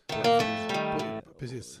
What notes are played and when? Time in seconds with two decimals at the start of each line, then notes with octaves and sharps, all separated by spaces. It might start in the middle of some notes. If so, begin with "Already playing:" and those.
0.09 D#3 A3
0.24 A#3
0.39 F2 A3
0.69 G3
0.74 D#3
0.99 A2